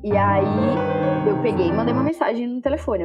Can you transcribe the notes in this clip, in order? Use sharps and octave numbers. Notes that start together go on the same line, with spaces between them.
G2 D5
D#3
G2
C5
D#3 C#5
D#3 B4
C5
D#3
C#5
C3
C3
F2
E3 D5
A2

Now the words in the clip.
E aí eu peguei e mandei uma mensagem no telefone.